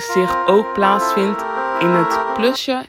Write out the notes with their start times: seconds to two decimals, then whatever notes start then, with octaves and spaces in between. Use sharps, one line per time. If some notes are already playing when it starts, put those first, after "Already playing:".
Already playing: A#4
0.09 F4
0.28 C4
0.46 C4
0.64 F4
0.82 C4 A4
1.00 E4 A4
1.18 A3 A#4
1.37 G4
1.56 C4
1.74 E4
1.93 A3
2.10 G4
2.29 C4